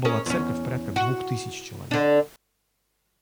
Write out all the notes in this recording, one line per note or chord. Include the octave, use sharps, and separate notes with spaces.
C#4 G#4 A#4
E2 C#4
F#4
D3 D4